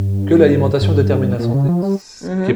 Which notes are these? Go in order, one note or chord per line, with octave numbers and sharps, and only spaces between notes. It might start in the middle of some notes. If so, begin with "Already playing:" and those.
Already playing: G2
G2
A#2
C#3
F3
G3